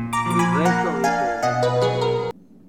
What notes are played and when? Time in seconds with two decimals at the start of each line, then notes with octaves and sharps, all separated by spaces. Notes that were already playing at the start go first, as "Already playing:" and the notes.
Already playing: A#2
0.13 A#5 D6
0.26 F3 D6
0.39 G#5 B5
0.65 A#3 F#5 A#5
1.04 D4 F5 G#5
1.43 B2 D#5 F#5
1.63 B4 D#5
1.82 F#3 G#4 B4
2.01 A#4